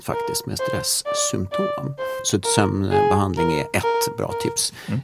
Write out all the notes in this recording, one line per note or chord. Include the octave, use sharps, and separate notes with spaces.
A#4
C5
D5
D5
C5
A#4
G#4
A#4
A#4
A#4